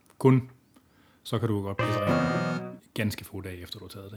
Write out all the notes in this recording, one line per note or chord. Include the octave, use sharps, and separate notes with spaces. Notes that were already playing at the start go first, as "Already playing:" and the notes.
A#2 D#4 C5 D5 D#5
F#1 F2 E3 B3 C#5 F6
B2 F#3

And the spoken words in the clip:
kun, så kan du godt pisse ren ganske få dage efter du har taget det.